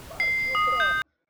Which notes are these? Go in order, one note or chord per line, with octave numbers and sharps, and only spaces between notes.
C7
D#6
G6